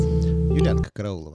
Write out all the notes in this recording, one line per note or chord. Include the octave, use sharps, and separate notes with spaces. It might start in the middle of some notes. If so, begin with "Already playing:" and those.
Already playing: D2 C3 E3 A4
G4
G4